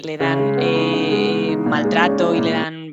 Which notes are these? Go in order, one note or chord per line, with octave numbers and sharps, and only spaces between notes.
C#3
G#3
B3
D#4
C#3
G#3
B3
D#4
A#2
G#3
C#4
E4
A#2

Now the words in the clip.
le dan eh, maltrato y le dan